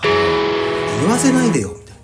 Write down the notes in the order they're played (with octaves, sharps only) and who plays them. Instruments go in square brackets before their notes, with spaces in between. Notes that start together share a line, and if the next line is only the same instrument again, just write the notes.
[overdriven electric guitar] E3 F#3 [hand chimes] G#4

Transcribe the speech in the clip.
は「言わせないでよ」